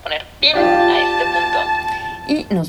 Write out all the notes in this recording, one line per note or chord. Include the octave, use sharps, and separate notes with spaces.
F4 G4 D5 A5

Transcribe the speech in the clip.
poner pin a este punto. Y nos